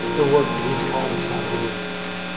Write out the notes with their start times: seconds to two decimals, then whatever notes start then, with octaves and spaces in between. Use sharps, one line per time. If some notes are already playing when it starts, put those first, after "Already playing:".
0.01 A#2 F3 A#3 A#5
0.20 C6
0.37 A#2 F3 A#3
0.46 G#5
0.64 A#4
0.73 F2 C3 F3 G#3
1.09 F2 C3 F3 G#3
1.32 G#4
1.44 A#2 G#3 A#4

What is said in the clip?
the work that he's called us all to do.